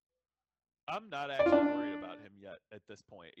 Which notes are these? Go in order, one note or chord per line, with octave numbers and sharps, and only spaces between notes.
D5
F4
D4